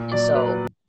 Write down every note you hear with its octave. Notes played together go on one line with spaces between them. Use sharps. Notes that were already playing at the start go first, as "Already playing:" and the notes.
Already playing: A#2
F#3 D5
F#3 B4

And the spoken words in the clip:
And so,